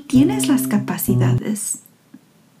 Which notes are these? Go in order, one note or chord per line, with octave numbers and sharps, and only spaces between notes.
C3
B2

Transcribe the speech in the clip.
tienes las capacidades.